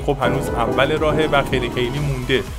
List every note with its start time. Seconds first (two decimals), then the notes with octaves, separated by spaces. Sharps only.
0.24 E1 D2 C3 E3 B4 D5
0.45 A4 C5
0.66 E1 D2 C3 E3 G4 B4
1.09 E1 D2 C3 E3 F#4 A4
1.51 E1 D2 C3 E3